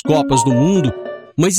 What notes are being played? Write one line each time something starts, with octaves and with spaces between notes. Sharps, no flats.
C#4
A#5
D5
F#4
D5
D5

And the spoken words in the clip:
Copas do Mundo mas